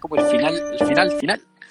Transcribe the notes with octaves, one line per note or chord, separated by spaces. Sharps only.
D4 D5
D4 D5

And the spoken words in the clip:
como el final, el final final,